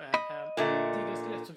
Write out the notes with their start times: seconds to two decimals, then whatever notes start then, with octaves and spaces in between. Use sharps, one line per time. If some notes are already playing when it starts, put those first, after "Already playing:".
0.14 D#5 B5
0.57 A#2 D3 A3